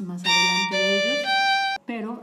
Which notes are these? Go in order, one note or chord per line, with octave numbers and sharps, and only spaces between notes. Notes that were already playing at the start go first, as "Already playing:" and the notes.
A#5 D6
D5
G5